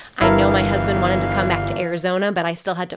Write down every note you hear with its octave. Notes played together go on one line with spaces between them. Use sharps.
G1 E3 E4 A4 A#4 F5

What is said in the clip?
I know my husband wanted to come back to Arizona, but I still had to